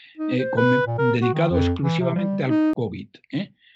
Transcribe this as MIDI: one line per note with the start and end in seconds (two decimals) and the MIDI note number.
0.18 0.33 63
0.38 0.56 72
0.57 0.82 71
0.87 0.97 46
0.98 1.12 70
1.22 1.31 66
1.34 1.50 51
1.51 1.72 41
1.83 1.97 52
2.00 2.14 48
2.15 2.41 55
2.47 2.71 63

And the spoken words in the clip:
eh, dedicado exclusivamente al COVID, ¿eh?